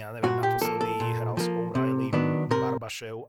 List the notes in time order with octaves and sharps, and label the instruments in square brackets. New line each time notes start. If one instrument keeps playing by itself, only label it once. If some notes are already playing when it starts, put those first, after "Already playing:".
[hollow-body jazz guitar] A#2 F#4
G4
F3 A#3 A4
A4
A#2
F3 A#3
C3
D#3 F#3 B3 D4
C3 A#4